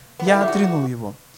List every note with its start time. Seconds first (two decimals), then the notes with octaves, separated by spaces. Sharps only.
0.20 B3
0.27 A3
0.34 E4
0.41 G3
0.48 F#4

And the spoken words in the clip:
я отринул его.